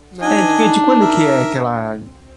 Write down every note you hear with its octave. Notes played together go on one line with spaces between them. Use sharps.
D4 D#4 D#5 G#5
A#4 E5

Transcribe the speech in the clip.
Ah, É, de, de quando que é aquela.